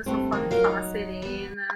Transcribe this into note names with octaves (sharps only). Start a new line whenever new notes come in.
G2 A3 C4
D#3 F3 A#3
F#3 F4 A#4 F5
D#4
G3 B3